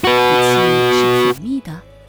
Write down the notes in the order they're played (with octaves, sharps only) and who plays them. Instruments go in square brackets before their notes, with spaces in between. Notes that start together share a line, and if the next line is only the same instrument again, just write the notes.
[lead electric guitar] F#4 B4